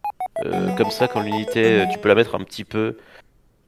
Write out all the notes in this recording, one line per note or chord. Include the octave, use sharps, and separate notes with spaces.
G#5
F#5
E5
F#3 F#5
B3 F#5
A3 A5
B3 G#5
A3 G#5
A3 A5
B4
F#3 A4
G#3 F#5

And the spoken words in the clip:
Euh, comme ça, quand l'unité, tu peux la mettre un petit peu.